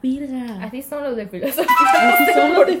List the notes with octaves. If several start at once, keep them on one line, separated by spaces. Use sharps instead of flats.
B5
E6
G5
F5